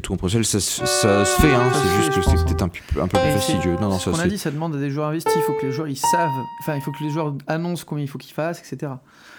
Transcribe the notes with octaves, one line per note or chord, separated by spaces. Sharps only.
F#4 D5
D#3 C4 G4
G#1 E2
C4
A4
A#5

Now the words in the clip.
tout en présentiel. Ça, se- ça se fait, hein. C'est juste fait, que c'est pense, peut-être un, peu- un peu plus fastidieux. Non, non, Ce qu'on a dit, ça demande à des joueurs investis. Il faut que les joueurs ils savent. Enfin, il faut que les joueurs annoncent combien il faut qu'ils fassent, etc.